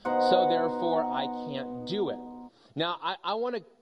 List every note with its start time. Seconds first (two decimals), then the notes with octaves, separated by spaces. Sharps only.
0.05 B2 D#4 C5 F#5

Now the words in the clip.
So therefore, I can't do it. Now, I, I want to